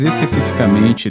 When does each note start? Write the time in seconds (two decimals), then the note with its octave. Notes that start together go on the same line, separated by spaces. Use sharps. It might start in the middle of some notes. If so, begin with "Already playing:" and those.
0.04 A#2 D#4 F4 B4 F#5 D#6
0.32 F#2 C3 G3 A3 C#4 E4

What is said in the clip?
especificamente